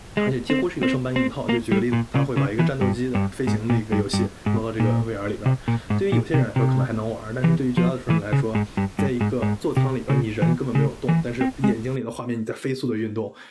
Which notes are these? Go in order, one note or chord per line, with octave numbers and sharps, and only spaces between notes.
G#3
C4
C4
C4
A#3
G3
A#2
C#3
C#3
E3
G2
G2
G#2
A#2
G2
G2
G#2
A#2
C3
A#2
G#2
A#2
C3
C3
E3
F3
E3
C#3
G#2
G2
G2
G#2
G#2
C3
C#3
E3
C#3
E3
C4
G#3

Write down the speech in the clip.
而且几乎是一个生搬硬套。就举个例子，他会把一个战斗机的飞行的一个游戏挪到这个 VR 里边。对于有些人来说可能还能玩，但是对于绝大多数人来说，在一个座舱里边，你人根本没有动，但是眼睛里的画面你在飞速的运动，